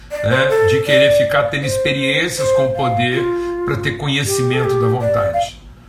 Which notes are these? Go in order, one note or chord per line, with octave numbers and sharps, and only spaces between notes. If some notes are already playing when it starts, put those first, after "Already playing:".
D5
C5
A4
D5
C5
C5
F5
F4
G4
A4
G4
D5
F5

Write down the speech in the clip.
né, de querer ficar tendo experiências com o poder para ter conhecimento da vontade.